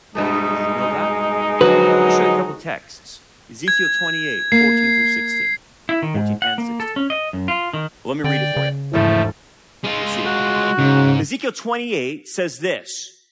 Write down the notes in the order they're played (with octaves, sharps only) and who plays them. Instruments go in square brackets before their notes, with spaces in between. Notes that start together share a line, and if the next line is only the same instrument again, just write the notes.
[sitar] G2 B2 A3 [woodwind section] G#3 D#4
[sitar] D3 F3 F#4 [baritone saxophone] F#3 [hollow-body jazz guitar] B4
[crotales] G#6
[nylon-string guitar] A#3 [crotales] C7
[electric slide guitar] E4
D#3
G#2
F#5
A#3
A4
C#4
D#5
F#2
F4
D#3
[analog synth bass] D3 [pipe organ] D5 G5
[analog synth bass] C#3
[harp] E1 G#2 A4 [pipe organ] F3 A3 [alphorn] E4
[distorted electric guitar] G#3 F4
[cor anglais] F#4
[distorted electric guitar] G#2 [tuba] C#3